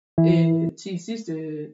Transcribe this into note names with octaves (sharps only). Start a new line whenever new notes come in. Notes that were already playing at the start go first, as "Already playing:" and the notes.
E3 E4